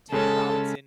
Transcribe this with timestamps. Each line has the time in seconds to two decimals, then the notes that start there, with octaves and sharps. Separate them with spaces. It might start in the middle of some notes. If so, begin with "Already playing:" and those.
0.12 C#3 G#3 C#4 A4